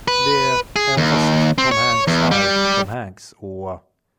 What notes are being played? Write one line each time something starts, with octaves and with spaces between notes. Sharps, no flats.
B4
G#4
D#2
C4
C#5
E2
G3